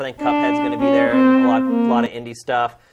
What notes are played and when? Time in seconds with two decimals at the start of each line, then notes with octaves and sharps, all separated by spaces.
0.21 D4
0.80 C#4
1.09 C4
1.68 A#3